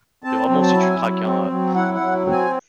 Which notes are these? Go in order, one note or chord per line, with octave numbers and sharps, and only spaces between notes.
C4 A5
F#3
A5
E4
G#5
F#3
C4
F#3
E4 F#5
F#5
F#3
C4
G#5